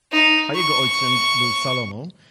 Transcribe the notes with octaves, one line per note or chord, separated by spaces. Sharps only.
D#4
C#6